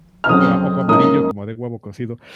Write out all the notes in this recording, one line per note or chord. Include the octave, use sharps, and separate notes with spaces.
F6
F2 C#3 F#3 C4 D#6
G#2 F3 A#3 C#4 D#6